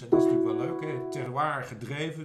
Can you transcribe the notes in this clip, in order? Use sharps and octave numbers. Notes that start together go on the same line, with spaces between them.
E4 F#4